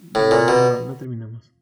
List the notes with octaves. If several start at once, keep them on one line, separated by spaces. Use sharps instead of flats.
A2
A#2
B2